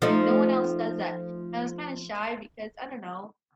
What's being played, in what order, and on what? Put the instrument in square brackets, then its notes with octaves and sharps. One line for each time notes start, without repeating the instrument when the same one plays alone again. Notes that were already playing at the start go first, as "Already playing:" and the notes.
[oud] F3 A3 D#4